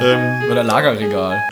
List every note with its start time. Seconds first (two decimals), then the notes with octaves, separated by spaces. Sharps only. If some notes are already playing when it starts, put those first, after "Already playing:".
Already playing: G#5
0.10 D#4
0.40 G#4
0.71 C5
1.01 G#4
1.31 G#5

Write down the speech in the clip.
Ähm, Oder Lagerregal.